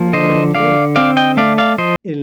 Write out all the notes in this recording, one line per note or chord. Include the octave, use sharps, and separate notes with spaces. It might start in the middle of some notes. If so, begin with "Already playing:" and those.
Already playing: F3 A#3
D3 C5 D#5
D3 D5 F5
C4 D5 F5
D#5 G5
A3 D5 F5
D5 F5
F3 C5 D#5